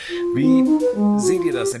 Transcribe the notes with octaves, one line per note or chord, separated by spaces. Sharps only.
F4
C4
D#4
B4
G#3
F#4
F4
G4